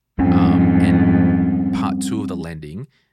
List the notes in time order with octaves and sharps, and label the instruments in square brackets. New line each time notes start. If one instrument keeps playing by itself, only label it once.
[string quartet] F2 G#2 [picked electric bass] G3 C4 C#4